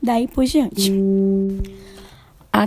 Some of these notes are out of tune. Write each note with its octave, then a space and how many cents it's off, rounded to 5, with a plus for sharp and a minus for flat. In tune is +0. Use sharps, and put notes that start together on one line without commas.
G3 -15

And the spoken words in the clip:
daí por diante. A